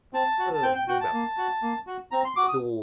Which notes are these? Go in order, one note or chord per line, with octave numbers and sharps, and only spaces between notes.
C4 A5
F#4
A5
C4 G5
G5
F#4 G5
A5
A#3
F#4
A#3
F#4
C4 A#5
C6
F#4 D6
D#6